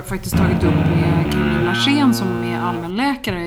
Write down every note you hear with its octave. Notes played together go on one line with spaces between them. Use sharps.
A1 F2 C#3
F2 G#2 D3 D#3
D2
A#2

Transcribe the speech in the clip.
faktiskt tagit upp med Caroline Larsén som är allmänläkare